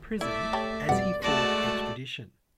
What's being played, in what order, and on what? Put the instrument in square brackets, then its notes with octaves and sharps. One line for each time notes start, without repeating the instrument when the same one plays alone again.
[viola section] A3 D5 E5 [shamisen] E4
[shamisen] G4 [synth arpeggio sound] C#5 A5
[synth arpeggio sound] F2 B2 G3 [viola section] D5 [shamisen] F#5
[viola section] G#3 F#4 A5 [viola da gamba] A3 D5 [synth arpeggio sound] A#6